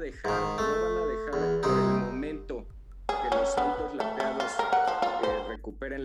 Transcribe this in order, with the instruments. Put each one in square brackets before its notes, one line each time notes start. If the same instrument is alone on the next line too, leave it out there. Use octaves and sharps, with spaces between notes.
[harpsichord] G#2 D#3
A3
E2
C2 C3 D#4
[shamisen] G#4
C#4
B3
A3
A3
F4
A#4
F#5
F3
F4
C5